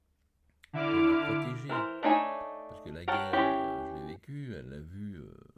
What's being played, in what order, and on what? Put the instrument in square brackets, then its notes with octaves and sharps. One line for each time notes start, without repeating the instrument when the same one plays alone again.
[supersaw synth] D3 E4 D6 F6
[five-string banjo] E3 A#4 C5
A3 D4 D#4 C#5 G#5
A#4 C#5 F#5 G5 A5
E3 C#4 G4 C#5